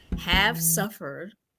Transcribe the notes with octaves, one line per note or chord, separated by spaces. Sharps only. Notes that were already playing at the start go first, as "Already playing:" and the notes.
E3
E3